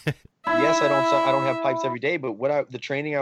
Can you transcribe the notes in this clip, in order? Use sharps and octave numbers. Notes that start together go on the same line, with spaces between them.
E4 E5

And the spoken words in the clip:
yes, I don't I don't have pipes every day, but what I, the training I